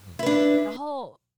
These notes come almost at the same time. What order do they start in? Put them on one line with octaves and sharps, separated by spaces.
E4 B4 D4